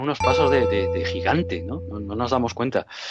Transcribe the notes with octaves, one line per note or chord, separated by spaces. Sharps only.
F2 B4 A5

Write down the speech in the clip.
unos pasos de, de- de gigante, ¿no? ¿no? no nos damos cuenta.